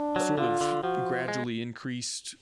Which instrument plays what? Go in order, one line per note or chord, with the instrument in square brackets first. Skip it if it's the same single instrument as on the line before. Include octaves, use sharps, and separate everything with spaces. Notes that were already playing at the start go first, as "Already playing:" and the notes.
Already playing: [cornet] D4
[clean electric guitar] F#3
[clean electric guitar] D3 [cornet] F4
[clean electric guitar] D3
[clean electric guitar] F3 [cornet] F#4
[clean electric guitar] G#3